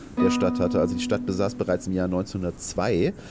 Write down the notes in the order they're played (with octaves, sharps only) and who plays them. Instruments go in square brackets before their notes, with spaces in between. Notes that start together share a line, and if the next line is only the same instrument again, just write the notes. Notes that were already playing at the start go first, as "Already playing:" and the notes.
[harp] B3 B4 D#5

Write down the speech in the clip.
der Stadt hatte. Also die Stadt besaß bereits im Jahr 1902